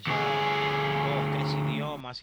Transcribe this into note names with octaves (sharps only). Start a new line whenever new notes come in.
D2 G#4